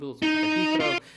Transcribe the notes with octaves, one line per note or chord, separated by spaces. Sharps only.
D#4
F4